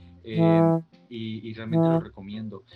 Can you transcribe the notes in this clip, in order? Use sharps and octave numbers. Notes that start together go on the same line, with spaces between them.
E3
E3